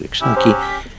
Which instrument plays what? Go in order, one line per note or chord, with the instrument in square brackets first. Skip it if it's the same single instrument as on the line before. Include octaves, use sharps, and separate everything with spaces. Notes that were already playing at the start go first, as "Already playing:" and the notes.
[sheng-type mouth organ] C#4 G4 [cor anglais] E4
[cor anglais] F#3 [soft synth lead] C5
[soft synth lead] B6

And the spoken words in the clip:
A questão aqui